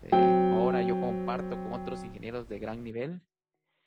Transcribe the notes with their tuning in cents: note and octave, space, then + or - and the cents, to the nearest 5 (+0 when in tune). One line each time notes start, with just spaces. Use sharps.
F#3 +0 C4 +0 G5 +0